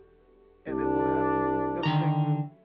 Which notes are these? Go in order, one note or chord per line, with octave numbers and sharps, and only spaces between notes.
C2 D4
D3 D#3 A#5